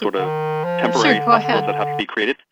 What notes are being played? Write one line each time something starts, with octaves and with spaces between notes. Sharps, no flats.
D3
D#3
F3
D#3
D3
D3
D#3
D3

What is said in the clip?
sort of temporary sure, hospitals ahead. that have to be created.